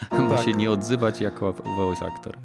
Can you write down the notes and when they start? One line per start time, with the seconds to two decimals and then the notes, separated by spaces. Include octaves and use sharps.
0.10 A#1 A#2 F3 A#3 F4 A#5
1.65 A#5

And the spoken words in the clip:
ma tak. się nie odzywać jako voice actor.